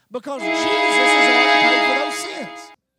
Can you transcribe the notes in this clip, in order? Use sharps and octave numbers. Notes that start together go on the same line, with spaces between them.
D#4 E4 G#4 F5 C7 C#7